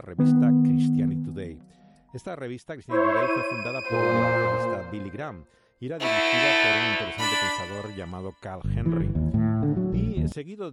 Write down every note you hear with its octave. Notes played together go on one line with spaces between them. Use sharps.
D#3 B3
E4 C5 C#5
D#7
A#2 C5
D2 D3 A3 E4
D4 B5
G1
E3
G1
D#2
A2
D3
F#3
A#1
D#2